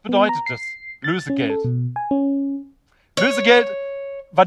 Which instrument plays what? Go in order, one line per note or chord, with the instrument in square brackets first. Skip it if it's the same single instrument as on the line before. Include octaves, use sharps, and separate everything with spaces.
[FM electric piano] B3
A#5
C7
A6
C#4
A4
B2
G#5
C#4
[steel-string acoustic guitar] C#5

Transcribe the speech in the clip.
bedeutet das? Lösegeld. Lösegeld war